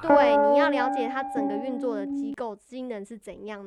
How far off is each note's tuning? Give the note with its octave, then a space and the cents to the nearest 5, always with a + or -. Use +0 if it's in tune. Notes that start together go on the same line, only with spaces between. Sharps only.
D4 -45
G5 +35
C#4 +20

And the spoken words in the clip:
对，你要了解它整个运作的机构机能是怎样。